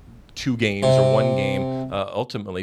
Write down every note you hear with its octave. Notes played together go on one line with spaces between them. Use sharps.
C3